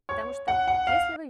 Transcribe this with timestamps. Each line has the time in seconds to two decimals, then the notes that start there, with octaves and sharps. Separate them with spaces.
0.09 C#5
0.48 F#5
0.67 F#5
0.87 F5